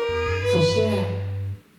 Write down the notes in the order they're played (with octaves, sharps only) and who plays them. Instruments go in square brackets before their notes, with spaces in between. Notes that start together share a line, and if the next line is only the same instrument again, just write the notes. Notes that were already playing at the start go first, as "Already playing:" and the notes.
Already playing: [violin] A#4
[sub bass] E2
F#2
[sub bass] G2 [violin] B4
[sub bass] G2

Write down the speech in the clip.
そして